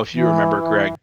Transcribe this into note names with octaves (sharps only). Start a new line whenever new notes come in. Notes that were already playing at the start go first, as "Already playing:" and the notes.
E3